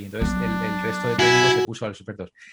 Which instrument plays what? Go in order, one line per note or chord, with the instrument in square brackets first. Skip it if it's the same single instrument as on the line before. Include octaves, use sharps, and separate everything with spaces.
[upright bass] F#3 B3 [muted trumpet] D4
[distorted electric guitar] E4 [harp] F#4 [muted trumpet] G#5